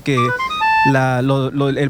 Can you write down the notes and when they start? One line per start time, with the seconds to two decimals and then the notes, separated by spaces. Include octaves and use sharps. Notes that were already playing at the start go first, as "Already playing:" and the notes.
0.17 D6
0.28 B4
0.39 C6
0.50 D#6
0.61 A5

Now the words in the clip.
que el